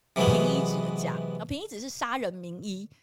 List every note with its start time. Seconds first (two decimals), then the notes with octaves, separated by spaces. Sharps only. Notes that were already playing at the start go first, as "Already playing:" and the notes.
0.16 C3 E3 F#3 G#3 B3